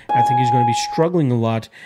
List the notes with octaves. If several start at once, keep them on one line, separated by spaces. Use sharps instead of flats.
G#5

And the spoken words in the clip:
I think he's going to be struggling a lot.